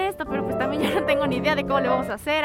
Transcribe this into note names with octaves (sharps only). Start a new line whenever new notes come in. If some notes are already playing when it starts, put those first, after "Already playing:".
Already playing: D5
A2 F#3 A3 D4 G4
E5
D#5
C5 D5
C5 D5
D5
C#5 D#5
F#2 C#3 F3
D5 E5
D#5 F5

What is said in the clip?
esto, pero pues también yo no tengo ni idea de cómo le vamos a hacer